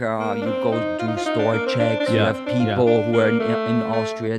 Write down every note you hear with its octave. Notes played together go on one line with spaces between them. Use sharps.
A#3
D4
C4
D#4
F4
D#4
F4
D#4
D4
A#3
C4
D4
D4
C4
C4
D4
F4
D4
A#3
A3
A3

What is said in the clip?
Uh, you go do store checks. You Yeah, have yeah. people who are in, in Austria.